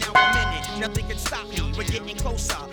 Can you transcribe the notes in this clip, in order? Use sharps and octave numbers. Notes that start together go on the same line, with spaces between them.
F#5 C6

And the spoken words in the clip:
now I'm in it. Nothing can stop me. We're getting closer